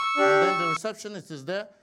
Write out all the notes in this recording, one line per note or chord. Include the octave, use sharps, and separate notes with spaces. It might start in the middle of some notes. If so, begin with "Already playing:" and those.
Already playing: C#6 E6
D4 G4